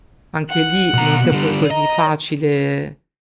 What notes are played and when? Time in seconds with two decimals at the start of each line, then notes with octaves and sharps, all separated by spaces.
0.49 F#5
0.94 B2 A#5
1.32 D3 G3
1.71 D#5 A#5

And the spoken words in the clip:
anche lì non sia poi così facile